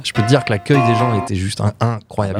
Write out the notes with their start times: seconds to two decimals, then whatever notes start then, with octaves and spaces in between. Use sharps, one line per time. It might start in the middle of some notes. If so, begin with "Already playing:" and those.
0.15 F4 E5 F#5
0.73 B2 F4
0.99 C3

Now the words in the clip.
Je peux te dire que l'accueil des gens était juste incroyable.